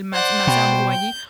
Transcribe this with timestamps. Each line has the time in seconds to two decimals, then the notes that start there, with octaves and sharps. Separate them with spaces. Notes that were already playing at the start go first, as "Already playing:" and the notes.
0.14 C5 D5 F#5
0.47 B2 G5
0.91 G6